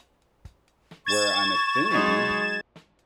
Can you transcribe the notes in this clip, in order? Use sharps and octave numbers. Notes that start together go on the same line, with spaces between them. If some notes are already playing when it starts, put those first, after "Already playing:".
C#6 G#6 A6 E7
F#3 G#3 D#4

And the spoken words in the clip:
where I'm assuming